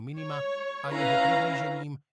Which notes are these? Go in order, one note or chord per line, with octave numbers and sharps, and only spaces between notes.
C#5
C#4 E4 B4 F5 A#5